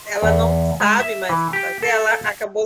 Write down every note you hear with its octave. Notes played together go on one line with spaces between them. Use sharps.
E2
G#3
E5
E3
G4
A4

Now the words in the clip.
ela não sabe mais o que fazer, ela acabou